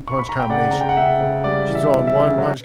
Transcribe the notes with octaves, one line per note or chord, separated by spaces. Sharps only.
C#6
B5
A#5
G5
C#3 D5 F#5
C#3 A#5
G5
F#5
C#3 E5
C#3
G3 D5
E3
E5
E3
E5
C#3
F#3